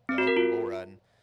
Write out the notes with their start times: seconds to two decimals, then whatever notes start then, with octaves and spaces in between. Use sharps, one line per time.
0.09 C4
0.18 F#4
0.27 A#4
0.37 F4